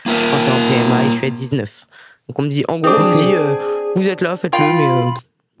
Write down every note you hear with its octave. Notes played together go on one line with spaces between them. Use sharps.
A#3 F4 A#4 E5
C4 D4 G#4 D6 D#6
F4 G5 B5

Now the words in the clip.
quand tu es en PMA et je suis à 19. Donc on me dit, en gros, on me dit, euh, vous êtes là, faites-le, mais euh,